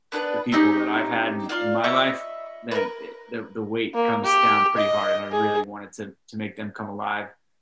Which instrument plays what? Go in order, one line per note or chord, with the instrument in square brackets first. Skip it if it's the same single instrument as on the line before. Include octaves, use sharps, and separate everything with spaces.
[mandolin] B3 D4 A#4 B4
C4 C#4 D#4 G4
F4 D5 F5
D#5 E5 B5 C#6
A#4 B4
[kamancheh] A#3
G4
D#5
G#4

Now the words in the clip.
the people that I've had in, in my life, then it, the, the weight comes down pretty hard. And I really wanted to, to make them come alive